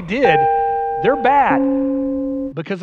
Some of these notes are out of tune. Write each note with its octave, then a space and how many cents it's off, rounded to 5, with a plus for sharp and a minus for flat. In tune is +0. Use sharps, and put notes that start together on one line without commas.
A#4 +0 G5 +20
C#4 +0 C5 -5